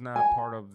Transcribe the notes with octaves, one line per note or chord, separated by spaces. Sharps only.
G#5